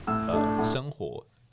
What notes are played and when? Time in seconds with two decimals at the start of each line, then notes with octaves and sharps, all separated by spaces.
0.07 A2 E6
0.33 A3 D4
0.59 A2